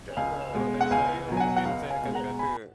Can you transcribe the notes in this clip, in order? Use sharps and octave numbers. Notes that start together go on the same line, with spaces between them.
C#2 F5 G#5
B2 G#3
F#5
C#2 F5 G#5
B2 F#3
G#5
F#5
F#5
C#2 F5
F5 G#5
B2 G#3
F#5 A#5
G#5 B5